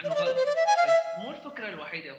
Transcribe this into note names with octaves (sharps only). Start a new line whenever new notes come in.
D5
E5
D5
C5
C5
D5
E5
G#5
F5
E5